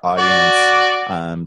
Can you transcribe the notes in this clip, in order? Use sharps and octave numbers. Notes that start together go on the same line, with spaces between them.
F#4 D5